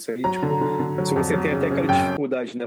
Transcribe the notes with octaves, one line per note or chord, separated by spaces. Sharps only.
F#3 A#5
D3
D3
D3
F#3
F2
F#3
C#3
C#3
F#2 G5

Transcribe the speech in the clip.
Isso aí, tipo, se você tem até aquela dificuldade, né?